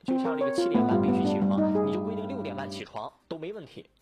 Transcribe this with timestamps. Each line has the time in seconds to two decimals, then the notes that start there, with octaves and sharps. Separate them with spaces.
0.08 C4
0.25 A#4
0.41 C#5
0.58 F4
0.74 A2 B3
0.91 G2 F4
1.08 B3
1.25 D4
1.42 G3
1.58 D#4
1.75 G#4